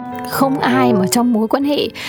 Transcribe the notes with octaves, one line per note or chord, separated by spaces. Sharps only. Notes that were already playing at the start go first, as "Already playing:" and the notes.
Already playing: B3
D#3
B2